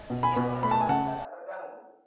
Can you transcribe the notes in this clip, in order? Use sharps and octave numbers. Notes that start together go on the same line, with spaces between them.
B2
G#5 B5
B2
A3 B5
A5
G#5
C#3 F#5 A5